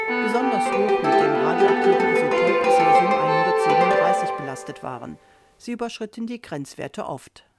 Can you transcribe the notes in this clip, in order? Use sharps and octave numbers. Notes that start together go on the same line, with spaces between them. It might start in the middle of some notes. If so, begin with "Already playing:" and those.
Already playing: A4
B3
G4
C5
B4
G4
E4 A4
G4
F4
B3
G4
A4
G4
B4
A4
B4
F4 B4
C5
G4 B4
A4
C5
C5
A4
G4
B4
C5
D5